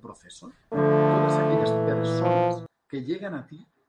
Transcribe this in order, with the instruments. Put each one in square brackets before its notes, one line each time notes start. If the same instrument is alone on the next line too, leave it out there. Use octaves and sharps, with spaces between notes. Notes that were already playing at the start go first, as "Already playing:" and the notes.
[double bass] D3 F3 [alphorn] A3
[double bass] A#2 E3
[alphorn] F3